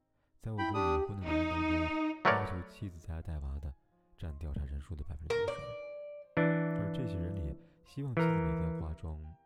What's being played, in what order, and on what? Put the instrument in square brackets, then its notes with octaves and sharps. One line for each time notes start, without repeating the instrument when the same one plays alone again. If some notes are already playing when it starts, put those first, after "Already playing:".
[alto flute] E4 [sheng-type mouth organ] G5 B5
[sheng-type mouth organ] D4 D#6 [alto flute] G4
[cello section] D#4
[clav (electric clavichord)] F#3 A3 A#4 B4 C#5 D5
[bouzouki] A#4
D5
[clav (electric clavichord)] E3 D4
E3 A#4